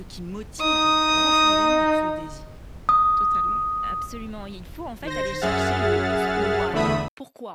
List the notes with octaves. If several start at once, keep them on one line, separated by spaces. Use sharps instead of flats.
D#4 D#6
D#6
C5 A#6
F#2 G#4 E5 F#5 F6 A6
E2 D3 A3 E5 B5 D#6